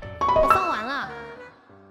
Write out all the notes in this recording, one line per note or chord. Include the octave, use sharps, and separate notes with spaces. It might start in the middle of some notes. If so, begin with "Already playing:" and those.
C#6
B5
D#5
C#6
E6